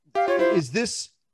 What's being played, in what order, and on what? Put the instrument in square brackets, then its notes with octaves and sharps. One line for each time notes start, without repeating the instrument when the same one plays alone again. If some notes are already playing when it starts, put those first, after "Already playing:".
[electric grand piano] G4 [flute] F5
[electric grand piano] F4 [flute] C#5
[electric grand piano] E4 [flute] C5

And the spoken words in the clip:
is this,